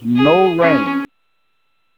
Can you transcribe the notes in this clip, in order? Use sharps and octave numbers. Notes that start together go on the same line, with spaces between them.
G#4
C#4